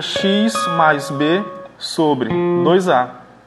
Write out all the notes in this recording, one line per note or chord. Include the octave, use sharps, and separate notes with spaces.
C#5
C#5 D#6
F3